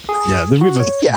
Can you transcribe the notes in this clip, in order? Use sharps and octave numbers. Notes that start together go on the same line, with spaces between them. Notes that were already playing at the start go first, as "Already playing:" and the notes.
G#4
F#4
C#5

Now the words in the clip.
Yeah. We have a Yeah.